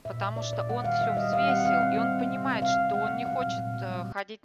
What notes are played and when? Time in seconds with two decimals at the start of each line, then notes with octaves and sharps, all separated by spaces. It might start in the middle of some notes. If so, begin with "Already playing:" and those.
0.05 A#2 E5
0.20 A#2
0.36 A#2 D5
0.53 A#2 D5
0.69 G3 F#5
0.84 D#3 F5
1.01 G3 E5
1.17 G3 D#5
1.33 G3 F5
1.49 C4 F#5
1.65 G3 F5
1.81 C4 F#5
1.98 G3
2.14 G3
2.29 C3
2.45 C3
2.62 C3 F5
2.77 C3
2.94 G#3 F#5
3.09 C3
3.26 F#3 F5
3.41 A#2
3.58 A#2
3.73 F#3
3.89 G3